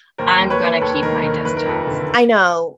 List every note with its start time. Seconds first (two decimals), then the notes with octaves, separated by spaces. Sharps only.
0.18 D#2 A#4 C5
0.40 D#2
0.50 B4 C#5
0.61 D#2
0.81 D#2 A4 B4
1.02 D#3 A#4
1.23 D#3 A#4
1.45 F#1 B4
1.57 A#4
1.65 F2 A4 B4
1.87 D3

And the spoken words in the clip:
I'm gonna keep my distance. I know.